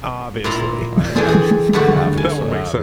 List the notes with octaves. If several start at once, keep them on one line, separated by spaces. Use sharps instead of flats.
A#2 E4 A#5 C6
E3 C4 G#4 A4 C5
G#4
G2 D3 A3 F#4
G#5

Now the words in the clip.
Obviously. Oh, yeah. Obviously, That would make obviously.